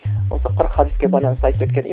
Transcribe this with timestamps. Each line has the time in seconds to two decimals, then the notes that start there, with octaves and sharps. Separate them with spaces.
0.05 G#2
0.18 G2
0.33 B1
0.49 G2
0.63 D#1
0.76 C#2
0.91 E1
1.05 F#3
1.23 B2
1.38 A#1
1.55 G#2
1.67 B2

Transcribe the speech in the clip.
осы қырық хадиске байланысты айтып кеткен